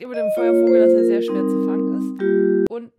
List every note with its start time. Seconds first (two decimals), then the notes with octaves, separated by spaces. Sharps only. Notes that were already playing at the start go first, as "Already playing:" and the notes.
0.14 D#5
0.37 A#3 F4 C#5
0.67 C5
0.98 A#4
1.28 G3 C4 D#4
2.19 G3 A#3 F4 G4